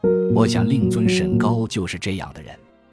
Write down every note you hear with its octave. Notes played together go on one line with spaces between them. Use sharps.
F#3 A#4
A#2
A#2
F#3
F#3
A#2